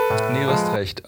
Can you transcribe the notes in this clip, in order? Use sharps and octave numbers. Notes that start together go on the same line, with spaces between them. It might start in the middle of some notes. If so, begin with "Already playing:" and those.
Already playing: A4 B4
A2
F3 G#3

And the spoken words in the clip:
Nee, du hast recht.